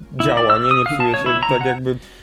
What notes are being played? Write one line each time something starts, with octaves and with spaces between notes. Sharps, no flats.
E4
D5
E6
D#6
F5
A5
C#5
E4
A#5
F#5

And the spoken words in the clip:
działa, nie? Nie psuje się tak jakby...